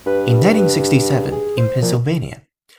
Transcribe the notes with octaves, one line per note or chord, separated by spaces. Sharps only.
G2 B4
C#3
G#4
C5
A#2 F3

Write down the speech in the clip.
in 1967 in Pennsylvania.